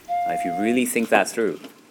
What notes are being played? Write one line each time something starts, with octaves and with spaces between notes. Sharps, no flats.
F5